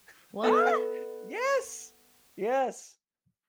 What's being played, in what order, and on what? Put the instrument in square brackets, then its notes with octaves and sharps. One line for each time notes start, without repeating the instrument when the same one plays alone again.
[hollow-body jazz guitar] B3 A4 D#5